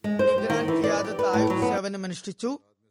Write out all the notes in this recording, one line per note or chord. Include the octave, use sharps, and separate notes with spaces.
G#3
C5
G4
D#3
E3
D5
G4
B4
A2
F#3
B3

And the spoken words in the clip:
നിഗ്രാൻ കിയാദത്തായും സേവനമനുഷ്ഠിച്ചു.